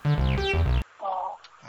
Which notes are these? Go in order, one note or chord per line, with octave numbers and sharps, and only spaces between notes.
D3
C2
G4
E2
B1